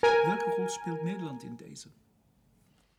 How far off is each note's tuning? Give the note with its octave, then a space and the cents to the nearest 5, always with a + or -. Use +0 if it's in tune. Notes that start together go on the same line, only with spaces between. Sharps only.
A#4 +0 G#5 +0